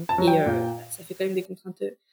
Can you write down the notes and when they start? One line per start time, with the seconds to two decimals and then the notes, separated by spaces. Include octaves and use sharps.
0.09 A5
0.18 F#3
0.28 G5
0.46 A#2